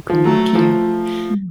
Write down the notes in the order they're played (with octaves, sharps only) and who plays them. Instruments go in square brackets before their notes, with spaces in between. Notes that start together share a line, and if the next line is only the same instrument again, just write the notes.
[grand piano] F3
[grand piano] F#3 [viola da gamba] A3
[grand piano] F3